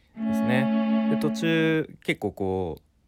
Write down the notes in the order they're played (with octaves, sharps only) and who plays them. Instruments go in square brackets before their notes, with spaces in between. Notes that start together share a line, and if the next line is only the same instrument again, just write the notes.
[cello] A3 C#4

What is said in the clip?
ですね。で途中結構こう